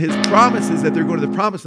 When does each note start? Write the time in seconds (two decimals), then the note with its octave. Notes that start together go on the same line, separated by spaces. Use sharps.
0.09 G#3 C4 F4 G#4 D5